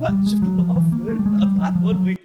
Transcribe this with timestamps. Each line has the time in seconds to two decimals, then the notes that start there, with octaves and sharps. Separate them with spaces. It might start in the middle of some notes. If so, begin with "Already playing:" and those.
Already playing: B2
0.09 G3
0.26 G#3
0.42 F#3
0.58 F3
0.76 E3
0.92 A#3
1.08 A3
1.19 G3
1.26 G#3
1.42 G3
1.59 F#3
1.75 F3
1.92 F#3